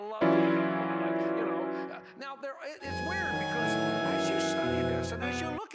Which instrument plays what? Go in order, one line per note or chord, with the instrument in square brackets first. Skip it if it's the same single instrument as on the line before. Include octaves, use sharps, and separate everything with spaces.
[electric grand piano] E3 F#3 C#4 E4 F4 D5
[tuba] G1 [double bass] F2 [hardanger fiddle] G#5
[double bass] D#3 F#3
[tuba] A2 [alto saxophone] E3
[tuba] F#2
[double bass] F2 [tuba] B2
[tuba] B2 [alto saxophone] B3